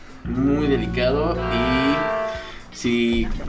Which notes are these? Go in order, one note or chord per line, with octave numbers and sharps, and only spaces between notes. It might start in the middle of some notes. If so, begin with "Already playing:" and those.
A#1 F#3 F#4
A3 A#3 E4 G4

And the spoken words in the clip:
muy delicado y sí,